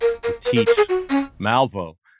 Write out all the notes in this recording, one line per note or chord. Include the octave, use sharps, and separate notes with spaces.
A#4
A#4
B4
A#4
A#4
G#4
F#4
C#4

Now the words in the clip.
to teach Malvo